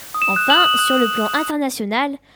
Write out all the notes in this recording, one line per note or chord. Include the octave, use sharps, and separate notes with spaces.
D#6
E7
F#6
F#7
D#6
F#6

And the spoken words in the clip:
Enfin, sur le plan international,